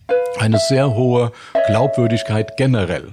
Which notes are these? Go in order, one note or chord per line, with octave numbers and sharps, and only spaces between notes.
B4 F5
E5
C#5 D#5 E5